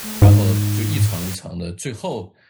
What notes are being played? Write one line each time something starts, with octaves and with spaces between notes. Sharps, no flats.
G#2